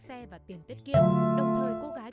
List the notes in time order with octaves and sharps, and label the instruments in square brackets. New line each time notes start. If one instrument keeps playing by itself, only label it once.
[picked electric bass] D3 F#3 [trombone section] A3 F4 [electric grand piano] E5